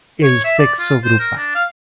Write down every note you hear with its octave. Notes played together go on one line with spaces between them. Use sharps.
C#5
E5
D5
F4
C5
A#4
D4
F5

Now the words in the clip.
el sexo grupal